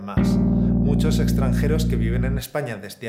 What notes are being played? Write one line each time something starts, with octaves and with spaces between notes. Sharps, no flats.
A#1 G3